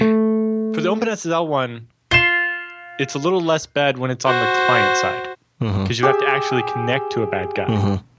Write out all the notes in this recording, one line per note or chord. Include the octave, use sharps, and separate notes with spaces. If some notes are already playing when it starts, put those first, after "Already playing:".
A3
F4 C7 E7
F#4 C5
G4 G#4 E5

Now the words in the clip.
for the OpenSSL one, it's a little less bad when it's on the client side because you have to actually connect to a bad guy.